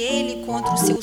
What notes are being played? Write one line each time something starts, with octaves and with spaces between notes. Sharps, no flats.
A#3 F4 D5
B2 G#5
E3 F3 A#4 F#5 A#5 B5
G3 G#3 D#4 G4 G#4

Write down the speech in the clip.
ele contra o seu